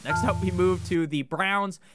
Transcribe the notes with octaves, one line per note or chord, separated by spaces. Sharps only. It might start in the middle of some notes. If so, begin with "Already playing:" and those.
F2 A2 E3 A5 F6